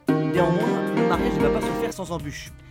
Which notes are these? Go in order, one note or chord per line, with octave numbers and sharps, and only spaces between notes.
D#3
F3
G3
A#3
G3
A#3
A#3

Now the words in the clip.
Néanmoins, le mariage ne va pas se faire sans embûches.